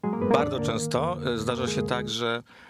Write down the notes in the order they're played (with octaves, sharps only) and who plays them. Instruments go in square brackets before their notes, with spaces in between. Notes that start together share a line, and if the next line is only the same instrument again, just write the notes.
[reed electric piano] F#3 G#3 G#4
A#3 A#4
G#2 B3 B4
A#3 A#4
D#2 D4 D5
D3 A#3 A#4
D#3
F2
D3
D2
F#2 A#3 A#4
D3 G#3 G#4
D#2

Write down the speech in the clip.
Bardzo często e, zdarza się tak, że